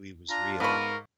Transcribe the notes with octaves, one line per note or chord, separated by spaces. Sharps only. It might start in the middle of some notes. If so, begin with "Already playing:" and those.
D4 F4 A#5
G#2 B3 A#4 B4 F5 C#6